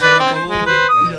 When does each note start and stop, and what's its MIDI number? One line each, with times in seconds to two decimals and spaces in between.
0.03 0.18 71
0.03 0.18 74
0.20 0.31 60
0.35 0.45 72
0.48 0.66 56
0.67 0.87 71
0.67 0.87 72
0.89 1.05 87